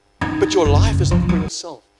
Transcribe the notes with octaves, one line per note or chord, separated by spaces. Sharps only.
D#4
F#1
F1
F3
F#3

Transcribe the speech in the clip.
But your life is not for yourself,